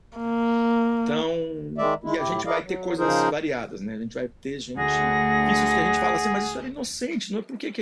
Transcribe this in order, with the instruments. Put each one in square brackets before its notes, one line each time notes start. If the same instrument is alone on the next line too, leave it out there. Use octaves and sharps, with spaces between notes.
[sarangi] A#3
[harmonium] D#3 G#3 D5 E5
G#3 E4
A2 E4 G4
E4 G#4 A#4 D5 D#5 F5
F#3
C#3 F3 D#4 G#4 A#4 C5
[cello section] D2 [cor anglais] G#4 [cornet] F#5 [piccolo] A#6